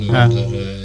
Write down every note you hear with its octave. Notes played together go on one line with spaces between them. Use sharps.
A#2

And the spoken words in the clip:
nu Ja. under